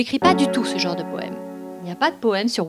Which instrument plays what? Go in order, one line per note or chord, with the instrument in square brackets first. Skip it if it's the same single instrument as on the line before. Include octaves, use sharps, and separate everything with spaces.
[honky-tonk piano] F#3 A3 C#4